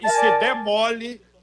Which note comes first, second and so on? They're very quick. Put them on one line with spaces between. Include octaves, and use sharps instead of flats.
A5 A#4 G#5 D5